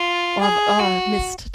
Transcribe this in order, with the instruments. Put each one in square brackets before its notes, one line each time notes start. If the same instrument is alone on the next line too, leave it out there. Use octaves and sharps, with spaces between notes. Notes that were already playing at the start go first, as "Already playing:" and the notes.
Already playing: [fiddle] F4
G#4
F#4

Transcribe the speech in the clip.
Oh, oh, Mist.